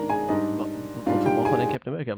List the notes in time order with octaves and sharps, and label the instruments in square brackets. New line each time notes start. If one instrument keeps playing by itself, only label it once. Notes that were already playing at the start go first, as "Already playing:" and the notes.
Already playing: [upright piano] D#3 G#3 D4 A#4 A#5
G#4 G#5
G#2 G3 D4 D#4 D#5
G#2 G3 D4 F4 F5
G4 G5
G#4 G#5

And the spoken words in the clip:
wofür braucht man einen Captain America?